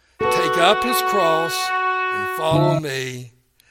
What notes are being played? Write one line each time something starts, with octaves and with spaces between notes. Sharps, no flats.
F#4 A4 B4
D3 D#4 E5